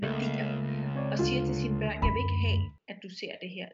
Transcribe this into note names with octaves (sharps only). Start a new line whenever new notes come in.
C#2 A3 A#3
C4 C#5 D5
D2 D3 F4
F#2 A3 B5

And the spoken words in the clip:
værdier, og siger til sine børn, jeg vil ikke have, at du ser det her.